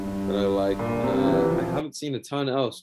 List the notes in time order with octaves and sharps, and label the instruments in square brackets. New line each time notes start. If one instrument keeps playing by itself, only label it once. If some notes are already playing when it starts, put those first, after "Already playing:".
Already playing: [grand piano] G2
A#2
C3
C#3
E3
F3